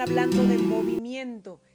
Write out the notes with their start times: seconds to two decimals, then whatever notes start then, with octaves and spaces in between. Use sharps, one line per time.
0.01 F4
0.06 E3 E4 F#4
0.32 G3 A#3 D#4
0.58 E3